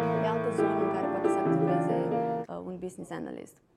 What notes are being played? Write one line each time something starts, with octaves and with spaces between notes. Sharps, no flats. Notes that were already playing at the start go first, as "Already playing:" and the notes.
Already playing: A2 E3 A#3
A#3
E4 G4
E4 G4
D4 F4
E4 G4
C#3 E3 E4 G4
G4
D4 F4
A#3
A#3